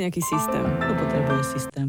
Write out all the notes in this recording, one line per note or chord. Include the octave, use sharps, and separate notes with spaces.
C6
A3 A5 D6
C4
E2
C3 E6 A6
A3
C4
C4 D6 G6